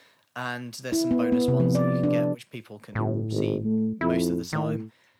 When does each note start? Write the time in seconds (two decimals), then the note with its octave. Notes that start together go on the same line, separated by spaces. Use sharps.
0.92 E4
1.11 B3
1.32 B3
1.48 C3
1.60 F3
1.75 D5
2.03 D4
2.95 G1 A2
3.31 G#1
3.64 A3
4.01 F2 E4
4.53 A2 D#3